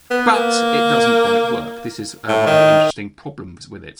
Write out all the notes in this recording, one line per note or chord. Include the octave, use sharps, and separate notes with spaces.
B3
A#3
A2
D#3